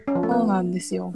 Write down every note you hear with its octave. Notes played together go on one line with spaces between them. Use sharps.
C#4
F3
A3
B3